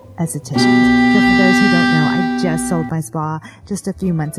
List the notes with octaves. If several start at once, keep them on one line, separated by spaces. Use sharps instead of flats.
B2 G4